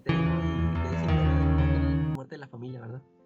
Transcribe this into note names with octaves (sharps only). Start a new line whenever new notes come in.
C#3 E3
E2
E2
E2
E2
E2
D#2 D#3
C#3
D#2
C#3
D#2